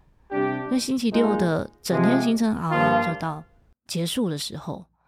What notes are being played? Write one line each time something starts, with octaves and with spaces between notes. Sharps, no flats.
C3 G3 D4 G4
A#2 G#3 D#4
C3 F3 G#3 C4
G2 F3 A#3 F4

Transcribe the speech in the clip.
那星期六的整天行程啊，就到结束的时候